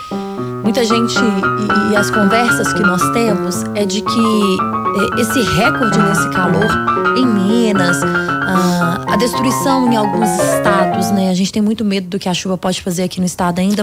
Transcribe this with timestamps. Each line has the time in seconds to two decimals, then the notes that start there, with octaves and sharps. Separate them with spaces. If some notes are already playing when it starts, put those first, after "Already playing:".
Already playing: D#6
0.11 G3
0.37 B2
0.64 G3
0.90 B2 D6 E6
1.16 G3 D#6 F6
1.42 B2 D#6 F6
1.69 G3 E6 F#6
1.95 B2 F6 G6
2.13 E6 F#6
2.22 G3
2.30 E6 F#6
2.48 C#3 F6 G6
2.66 E6 F#6
2.75 F3
2.84 D#6 F6
3.01 C#3 D6 E6
3.28 F3
3.54 A2
3.81 F#3
4.06 A2 C#6 D#6
4.19 D#6
4.24 C6 D6
4.33 F#3
4.41 C#6 D#6
4.59 A2 D6 E6
4.73 C#6 D#6
4.85 F#3 C#6 D#6
4.98 D#6 F6
5.12 A2 E6 F#6
5.30 E6 F#6
5.39 F#3
5.47 E6 F#6
5.64 C#3 D#6 F6
5.75 G6
5.82 E6 F#6
5.91 E3 G3
5.99 E6 F#6
6.11 F#6
6.17 C#3 D#6 F6
6.35 E6 F#6
6.43 E3 G3
6.62 G6
6.70 A#2 E6 F#6
6.87 D6 E6
6.96 F#3
7.05 D#6 F6
7.23 A#2
7.49 F#3
7.75 C#3 E6 F#6
7.88 F6 G6
8.02 F3 E6 F#6
8.15 F6 G6
8.28 C#3 E6 F#6
8.42 F6 G6
8.54 F3 D6 E6
8.81 C3 D#6 F6
9.07 F3 A#5 C6
9.33 C3 A#5 C6
9.46 C#6
9.51 A#5 C6
9.60 F3
9.69 A5 B5
9.86 C#3 G5 A5
10.03 G#5 A#5
10.13 F3
10.22 F#5 G#5
10.39 C#3 C5 D5
10.48 E5
10.52 C#5 D#5
10.65 F3 D#5 F5
10.78 D#5 F5
10.91 A2 F5 G5